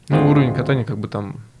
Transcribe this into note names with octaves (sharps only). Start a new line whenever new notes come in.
G#1 D2 G#3 C4 F4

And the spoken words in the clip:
Ну, уровень катания как бы там